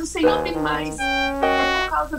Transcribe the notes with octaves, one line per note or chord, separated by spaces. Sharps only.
D#2 B4 C5 G#5
D#3
C#4 G5
F#4 A#4 D#5 G5